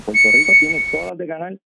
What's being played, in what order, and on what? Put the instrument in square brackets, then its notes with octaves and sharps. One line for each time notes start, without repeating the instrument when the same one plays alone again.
[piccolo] C#7